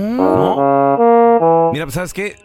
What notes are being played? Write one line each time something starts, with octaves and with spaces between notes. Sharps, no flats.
F#2
C#3
A#3
E3